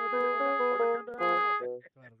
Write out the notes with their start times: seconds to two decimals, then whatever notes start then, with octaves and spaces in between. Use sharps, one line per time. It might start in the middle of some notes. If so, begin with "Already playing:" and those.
Already playing: G#4
0.13 B3
0.40 C#4
0.60 B3
0.79 A#3
1.20 F3 G#4
1.61 B2